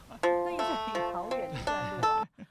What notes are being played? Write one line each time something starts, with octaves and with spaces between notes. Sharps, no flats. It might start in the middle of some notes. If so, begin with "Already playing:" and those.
F3
A3
F3
C4
D4
A4